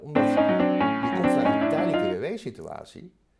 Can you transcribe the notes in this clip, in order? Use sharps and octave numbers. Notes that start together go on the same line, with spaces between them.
A2 C4 D4
C#4 D#4
F#3
C4 D4
A2 C#4
C#4
F#3
C4 D4
A2 C#4 D#4
D4 E4
F#3 D4 E4
D#4 F4